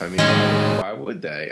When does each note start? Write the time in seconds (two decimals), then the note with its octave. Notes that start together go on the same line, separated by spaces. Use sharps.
0.18 A2 D#3 G#3 C#4